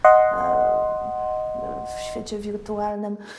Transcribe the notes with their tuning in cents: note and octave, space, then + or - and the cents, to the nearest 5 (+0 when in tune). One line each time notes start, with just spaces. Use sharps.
D#5 +0 F#5 +0 C6 +0